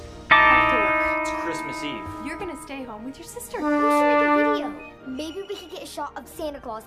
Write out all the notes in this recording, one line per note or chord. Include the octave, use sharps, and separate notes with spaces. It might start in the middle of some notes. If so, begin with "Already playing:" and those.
D#4 E4 D#5 A5 D6
D4